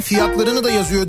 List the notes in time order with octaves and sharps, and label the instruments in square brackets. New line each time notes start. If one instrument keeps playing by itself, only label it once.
[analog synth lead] G4
[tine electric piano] F4 [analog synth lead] A#4
[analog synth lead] A#4
G4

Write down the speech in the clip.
fiyatlarını da yazıyor